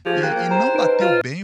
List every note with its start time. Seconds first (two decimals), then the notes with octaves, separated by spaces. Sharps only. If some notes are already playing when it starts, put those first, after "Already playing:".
0.06 F3 G4 G#4 G#6
0.23 A#3 G5 F#6
0.51 C5 A#5
0.75 D#4 B4 D7
1.01 F4